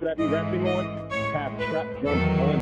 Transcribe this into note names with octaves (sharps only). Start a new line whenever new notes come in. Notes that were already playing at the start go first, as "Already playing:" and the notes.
G#2 E3 G#3 D#5
D#5
A2 G#3 C#5
B4
E2 D#3 F#3 A4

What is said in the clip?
that I be rapping on have trap drums on